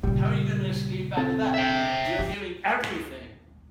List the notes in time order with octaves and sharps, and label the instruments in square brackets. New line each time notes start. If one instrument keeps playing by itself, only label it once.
[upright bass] A#2 C#3 [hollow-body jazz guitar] G3
[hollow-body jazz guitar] C4 A4
[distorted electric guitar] E5 G5
[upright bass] F#2 F3 [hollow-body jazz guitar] G4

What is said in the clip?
How are you going to escape out of that? You're giving everything.